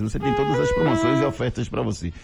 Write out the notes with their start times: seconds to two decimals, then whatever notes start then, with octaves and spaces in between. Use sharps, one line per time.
0.21 G#4
0.54 B4
0.86 E4